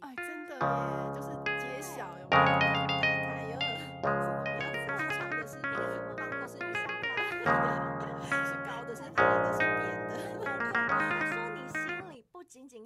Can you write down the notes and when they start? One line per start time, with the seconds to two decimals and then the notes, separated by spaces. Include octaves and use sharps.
0.18 F4
0.61 C#2 C#3 F3
1.46 G#4
2.32 F2 C#3 G#3 A#4
2.47 C#5
2.61 D#5
2.75 F5
2.89 F5
3.03 D#5
3.61 F5
4.04 C#2 C#3 F3 G#3
4.46 D#5
4.61 C#5
4.74 A#4
4.89 C#4
4.99 D#4
5.10 G#4
5.21 F4
5.32 D#4
5.43 C#4
5.53 D#4
5.64 C#4
5.75 A#1 A#2 G#3
6.18 D#4
6.32 C#4
6.61 F4
6.75 G#4
6.89 G#4
7.03 A#4
7.17 G#4
7.32 F4
7.46 D#2 C#3 F3 G#3 A#3
8.32 C#4
9.18 A#1 G#2 G#3 C#4
9.60 D#4
10.46 C#4
10.60 A#3
10.75 A#3
10.89 D#2 D#3 G#3 C#4
11.00 D#4
11.11 F4
11.21 D#4
11.32 F4
11.75 D#4
11.89 F4